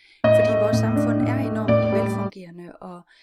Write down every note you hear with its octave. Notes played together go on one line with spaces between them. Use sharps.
A2 D#5
A3
A2
D4
A2
A3
A2 D5
G3